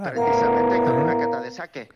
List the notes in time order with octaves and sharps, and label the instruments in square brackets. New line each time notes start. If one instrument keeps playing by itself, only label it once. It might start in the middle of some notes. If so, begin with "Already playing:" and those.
[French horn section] A2 B3 [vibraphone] A#4 F5 A#5